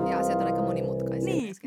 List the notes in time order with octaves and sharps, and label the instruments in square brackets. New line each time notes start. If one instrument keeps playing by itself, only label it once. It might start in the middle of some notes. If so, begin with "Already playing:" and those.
Already playing: [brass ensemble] C2 C3 E3 D#4 F4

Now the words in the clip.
Ja asiat on aika monimutkaisia niin, myöskin.